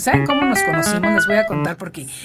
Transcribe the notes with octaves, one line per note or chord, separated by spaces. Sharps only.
C#3
D5
F#4
G4
E4
G#3
E4
F#6
E5
D3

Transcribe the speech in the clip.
¿Saben cómo nos conocimos? Les voy a contar porque